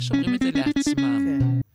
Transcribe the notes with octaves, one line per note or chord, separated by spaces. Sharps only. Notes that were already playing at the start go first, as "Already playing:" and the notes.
Already playing: B2
C#4
B3
C4
C#4
D4
C#4
D4
C#4
B2